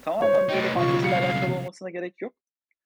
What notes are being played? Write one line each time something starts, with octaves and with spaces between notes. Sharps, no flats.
C5 C#5
A3 D#4 G5
B4
B1 C#3 F4 C#6
F5 C#7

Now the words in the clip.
Tamamen böyle fanteziyle alakalı olmasına gerek yok.